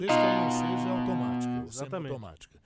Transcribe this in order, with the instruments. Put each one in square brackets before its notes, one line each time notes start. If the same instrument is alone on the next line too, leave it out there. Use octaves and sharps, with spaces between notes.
[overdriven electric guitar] B2 [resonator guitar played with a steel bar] D#4 F4